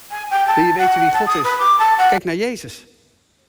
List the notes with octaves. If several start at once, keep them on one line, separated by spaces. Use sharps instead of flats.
G#5
G5
A5
F#5
A5
D#6
B4
D6
A5
F#5